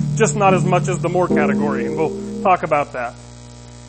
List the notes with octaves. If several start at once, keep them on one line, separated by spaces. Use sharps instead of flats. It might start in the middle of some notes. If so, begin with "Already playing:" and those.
Already playing: D3 F#3 A3
D3 F#3 A3
G#3 B3 E4 G4 A#4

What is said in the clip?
just not as much as the more category, and we'll talk about that.